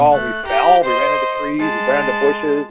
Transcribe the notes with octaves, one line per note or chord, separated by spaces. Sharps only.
A3 F#6
G4 A#5
C5 D#5
G#3 A5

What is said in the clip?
all we fell, we ran into trees, we ran into bushes.